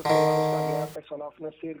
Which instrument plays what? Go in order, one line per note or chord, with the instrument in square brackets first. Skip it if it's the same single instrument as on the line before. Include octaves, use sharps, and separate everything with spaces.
[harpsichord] D3 D#3